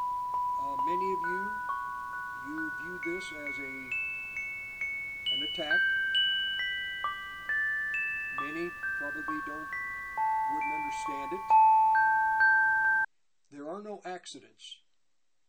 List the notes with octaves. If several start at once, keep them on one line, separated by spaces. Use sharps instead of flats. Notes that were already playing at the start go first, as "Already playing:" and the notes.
Already playing: B5
B5
B5
F#6
C#6
F#6
F#6
C#7
C#7
E7
C#7
C#7
F#7
G6
F#7
B6
D6
A6
E7
D6
G6
C#6
B6
A5
D7
C#6
A5
G6
G6
G6